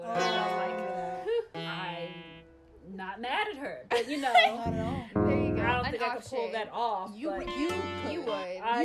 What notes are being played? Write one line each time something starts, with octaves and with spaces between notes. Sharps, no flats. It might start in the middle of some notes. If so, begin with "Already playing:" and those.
F3 B3 F#4
E3
G1 F2
B1 E2 G#2 G#3 F4
F4
D4 C6
F#2 G3 A4
D4 C#5 C6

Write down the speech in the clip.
whatever. Oh, but I I like, remember that. I not mad at her, but you know, Not at all. There you go. I don't An think I could pull that off. You you could. You would. I